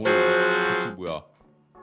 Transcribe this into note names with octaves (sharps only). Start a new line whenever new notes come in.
F3 F#3 C4 F#4 G#4 C5